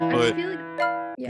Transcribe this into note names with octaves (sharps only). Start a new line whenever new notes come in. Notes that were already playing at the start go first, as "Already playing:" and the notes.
Already playing: E3 D5 F5 B5
D5 F5 B5 F6